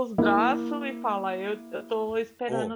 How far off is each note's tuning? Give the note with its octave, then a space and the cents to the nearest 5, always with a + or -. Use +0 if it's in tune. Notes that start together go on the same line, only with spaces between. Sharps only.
A#3 +15 E4 +0